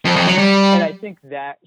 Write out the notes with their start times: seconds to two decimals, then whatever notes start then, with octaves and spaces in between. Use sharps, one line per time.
0.05 F2
0.16 F2
0.27 F#3
0.38 G3